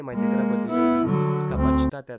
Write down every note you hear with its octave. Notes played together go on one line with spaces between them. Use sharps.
G#3 A#3
B3 E4
D3 F#3
D2 C4